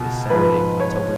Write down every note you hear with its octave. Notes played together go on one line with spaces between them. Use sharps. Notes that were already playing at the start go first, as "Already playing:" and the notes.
Already playing: C#2 B2
G#2 F3 B4
C#5